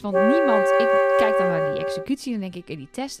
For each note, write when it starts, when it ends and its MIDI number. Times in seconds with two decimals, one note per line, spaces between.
0.12 2.00 67
0.12 2.00 73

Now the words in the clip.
Want niemand, ik kijk dan naar die executie en dan denk ik in die test